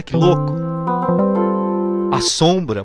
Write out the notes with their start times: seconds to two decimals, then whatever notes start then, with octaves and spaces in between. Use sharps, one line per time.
0.14 E3
0.22 D3 C4
0.54 E3
0.86 F3 B3
1.02 C4
1.09 F3
1.19 G3 C4
1.35 F4 A4